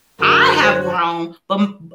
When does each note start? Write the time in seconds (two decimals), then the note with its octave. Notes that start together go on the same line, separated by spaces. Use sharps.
0.19 F#2 D3 G#3 F#4 A#4
0.63 C5 C#5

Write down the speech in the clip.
I have grown but